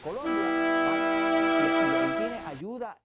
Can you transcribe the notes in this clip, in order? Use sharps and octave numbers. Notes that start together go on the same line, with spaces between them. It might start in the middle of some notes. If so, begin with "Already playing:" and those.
G3 B3 E4